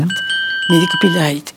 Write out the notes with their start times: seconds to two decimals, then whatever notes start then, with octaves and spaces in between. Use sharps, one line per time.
0.10 G6 F#7
0.30 G6 G7
0.50 G6
0.62 F#7
0.70 B5 G7
0.90 G6 F#7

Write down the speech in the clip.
certes, mais des copies de la réalité.